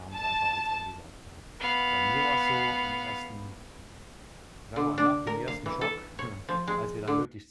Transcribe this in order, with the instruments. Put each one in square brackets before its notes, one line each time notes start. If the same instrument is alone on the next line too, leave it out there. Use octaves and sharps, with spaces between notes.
[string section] A5
[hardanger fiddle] B3 F5
[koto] D3
D4
A#4
F5
E3
A4
C#5
F3
G#3
D3